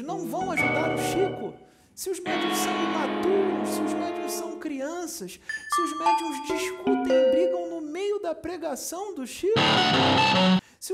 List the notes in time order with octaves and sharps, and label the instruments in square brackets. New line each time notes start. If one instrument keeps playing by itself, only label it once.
[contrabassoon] E3
[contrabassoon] F1 [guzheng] F#5
[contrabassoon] D#2 [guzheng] B2 D4 E5 [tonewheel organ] F#5
[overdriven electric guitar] G#2 F#4 [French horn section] G#3 A3 F4
[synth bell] A6
D6
A5
F#4
C4
C5
[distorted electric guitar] D2 A2
D2 F#5
C2 G2
C2 A5
F#3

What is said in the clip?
não vão ajudar o Chico, se os médiums são imaturos, se os médiums são crianças, se os médiums discutem e brigam no meio da pregação do Chico, se